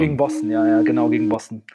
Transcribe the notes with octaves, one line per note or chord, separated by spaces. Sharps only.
D#4